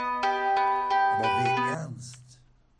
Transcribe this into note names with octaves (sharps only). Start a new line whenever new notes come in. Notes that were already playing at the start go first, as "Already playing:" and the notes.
Already playing: B3 D#5
G4
B3
G4
G4 B4
B4
B3